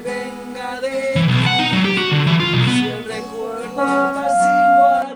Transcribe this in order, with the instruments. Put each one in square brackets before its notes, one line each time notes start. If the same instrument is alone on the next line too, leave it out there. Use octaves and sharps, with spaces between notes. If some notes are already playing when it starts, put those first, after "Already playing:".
[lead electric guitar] E3
B1
F#5
D#4
F#3
G4
F#4
D3
E3
F4
B1
B3
[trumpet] C#4
F5